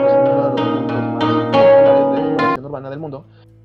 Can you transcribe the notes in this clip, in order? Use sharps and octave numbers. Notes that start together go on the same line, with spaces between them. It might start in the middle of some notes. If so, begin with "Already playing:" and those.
Already playing: B2 C#4 D#4
B2
A#2 D#4
A#2
A#2 D#4
F#3 C#4
B3
D#3
F4